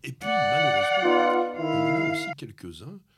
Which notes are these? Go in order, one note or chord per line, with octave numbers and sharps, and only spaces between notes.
D5 F#5
B3 D#4 F4
D#3 E4 F5